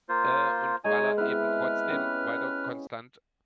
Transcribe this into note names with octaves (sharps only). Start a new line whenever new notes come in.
A#3 F4 C5
G#3 D#4 C#5 G#5
B3 C4 E4 B4 F6
B3 C#4 G4